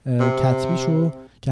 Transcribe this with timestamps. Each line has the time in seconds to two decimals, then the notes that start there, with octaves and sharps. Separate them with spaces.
0.19 C3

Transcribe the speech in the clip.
کتبیشو که